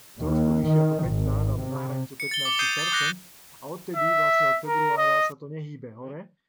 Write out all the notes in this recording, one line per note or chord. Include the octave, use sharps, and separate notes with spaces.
D#2
D#3
G#1
C3
C#7
A6 G7
D6 G7
D#6 G6 C7 D#7
A6
D6 F#6 A#6
E5
A#4
D#5